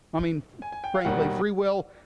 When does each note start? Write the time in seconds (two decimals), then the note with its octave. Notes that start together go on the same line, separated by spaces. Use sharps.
0.62 G#5
0.72 G#5
0.84 G5
0.94 F5
1.05 E1 D#2 D#3 G3 A#3 F#5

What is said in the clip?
I mean, frankly, free will,